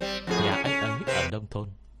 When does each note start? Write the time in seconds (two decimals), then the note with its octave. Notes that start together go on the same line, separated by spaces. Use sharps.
0.01 G3 C4
0.27 F2 A2 G#4
0.52 C#4
0.65 C#4
1.07 C3 C4 B4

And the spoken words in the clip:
Nhà anh ấy ở nông thôn.